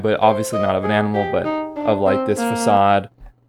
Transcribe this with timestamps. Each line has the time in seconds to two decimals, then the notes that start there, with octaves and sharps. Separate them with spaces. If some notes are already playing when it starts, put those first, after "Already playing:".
0.22 C5
0.53 D#5
0.84 G#4
1.14 G4
1.45 D#4
1.77 D4
2.06 C4
2.38 A#3